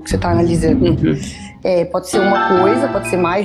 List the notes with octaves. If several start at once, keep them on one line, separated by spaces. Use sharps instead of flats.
G1 F#2
A#2 F#3
D1 A1
C#2 G2 A3 C4
E2 C3 G3
A#3 F4 G4 F#5
A5 E6 G6
A#2 E4
D#7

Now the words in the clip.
que você está analisando. Uhum. É, pode ser uma coisa, pode ser mais